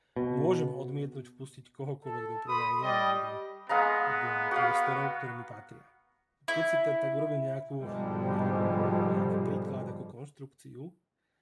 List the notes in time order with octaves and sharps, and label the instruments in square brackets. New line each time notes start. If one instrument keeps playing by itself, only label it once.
[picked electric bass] B2
[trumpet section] A4
B5 C6 D#6
G3 D5 D#5
[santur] G#3 F5 A#5 [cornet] B3
[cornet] B3 [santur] F#4 F5
[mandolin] E4
[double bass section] G#2 B2 D3 F3 G3 G#3